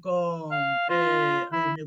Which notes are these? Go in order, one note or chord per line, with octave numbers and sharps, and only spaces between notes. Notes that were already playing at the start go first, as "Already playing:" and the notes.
F5
F4
E4